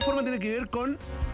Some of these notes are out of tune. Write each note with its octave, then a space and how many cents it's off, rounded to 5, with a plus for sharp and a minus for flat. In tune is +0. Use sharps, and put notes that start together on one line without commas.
C#5 +0 A#5 +0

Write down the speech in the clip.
forma tiene que ver con